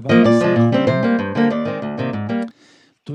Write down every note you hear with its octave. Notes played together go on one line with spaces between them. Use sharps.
F3 A#3 D#5
A#2 D5
F3 G#3
A#2
G3 C4
C3 C5
G3 A#3
G2
D3 G3 A#3
D#2 D5
D#3 G#3 C4
D2
C3 D#3 A#3
G#2
G3 A#3